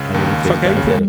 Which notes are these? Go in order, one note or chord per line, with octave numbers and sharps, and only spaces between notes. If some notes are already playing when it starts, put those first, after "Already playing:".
Already playing: C#2 C#3
D#2 D#3
C#3